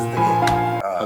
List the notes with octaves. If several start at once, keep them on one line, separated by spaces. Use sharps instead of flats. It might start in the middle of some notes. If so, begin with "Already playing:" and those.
Already playing: A#2
F3 G#5 B5
F3 F5 G#5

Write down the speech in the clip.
is the game. Uh,